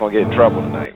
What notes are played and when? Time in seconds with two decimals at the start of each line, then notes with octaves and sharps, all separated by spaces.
0.18 G2 A#2 D3 A3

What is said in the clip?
going to get in trouble tonight.